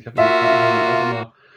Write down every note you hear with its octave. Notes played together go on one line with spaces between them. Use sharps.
A#3 F4 F#4 E5 F5